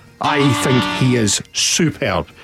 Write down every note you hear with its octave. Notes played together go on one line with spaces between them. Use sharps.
C#3 D4
B2
F#2
F#2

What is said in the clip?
I think he is superb.